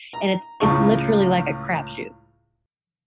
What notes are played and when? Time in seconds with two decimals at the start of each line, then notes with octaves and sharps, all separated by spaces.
0.13 A#5
0.60 C#2 A2 C#3 A5 C#6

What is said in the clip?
And it's it's literally like a crapshoot.